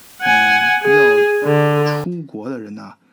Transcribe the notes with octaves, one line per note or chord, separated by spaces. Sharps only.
F#5 G#5
G#4
D3